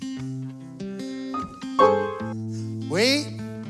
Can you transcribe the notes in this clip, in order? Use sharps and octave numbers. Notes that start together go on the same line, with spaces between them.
D#6
G#4 A4 C5 C#6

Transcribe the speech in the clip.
Oui,